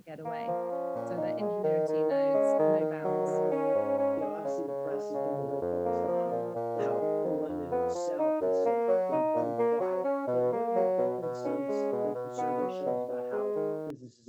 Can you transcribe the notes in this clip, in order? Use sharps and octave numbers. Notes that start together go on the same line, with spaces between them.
A#3
F3
C#4
A#2
D#4
G#3
D#3
D#3
C#4
G#3
D#3
D#3
F#3
D#3
C#4
G#2
C#4
G#3
C#3
C#3
G#3
C#3
F2
F2
A#3
F3
A#2
A#2
G#3
D#3
F2
F2
B3
F3
D#4
F#2
A#3
F#3
D#4
A#2
A#3
F#3
C#4
B2
A#3
F#3
B2
B2
C#4
G#3
B2
B2
B3
F#3
B2
B2
G#3
D#3